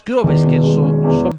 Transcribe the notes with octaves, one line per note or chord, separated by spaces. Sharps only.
E2 D#3
B2
G#3
C#4
E2